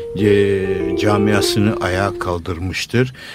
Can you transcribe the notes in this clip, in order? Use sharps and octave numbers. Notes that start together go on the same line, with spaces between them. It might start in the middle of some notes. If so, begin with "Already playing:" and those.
Already playing: A#4
G4
A4
G4
E4
F4
A4
G4
G4
F4